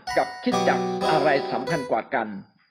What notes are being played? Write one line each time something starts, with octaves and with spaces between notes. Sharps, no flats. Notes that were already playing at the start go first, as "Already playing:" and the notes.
F#5 A#5 B5
B2 F#3 B3 G4 C#6 D6
G3 C4 D#4 E4 F#4
B4 B5